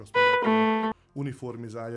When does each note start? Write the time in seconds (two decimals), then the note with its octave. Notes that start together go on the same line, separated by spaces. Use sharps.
0.15 B4
0.45 A3